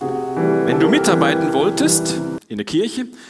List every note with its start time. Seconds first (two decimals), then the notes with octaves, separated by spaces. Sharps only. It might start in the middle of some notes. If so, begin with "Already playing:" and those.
0.01 C3 F#4 G#4
0.36 E3 G3 G4 A4
0.72 C3 A4
0.84 A#4
0.96 G4 A4
1.08 E3 G3
1.44 C3
1.79 E3 G3
2.16 C3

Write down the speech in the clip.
Wenn du mitarbeiten wolltest in der Kirche,